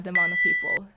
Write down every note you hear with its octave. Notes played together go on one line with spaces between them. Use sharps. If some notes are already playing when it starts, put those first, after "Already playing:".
B6